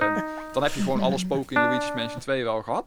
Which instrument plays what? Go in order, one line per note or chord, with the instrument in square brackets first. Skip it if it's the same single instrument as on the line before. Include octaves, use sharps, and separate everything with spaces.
[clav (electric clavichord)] D#4
D4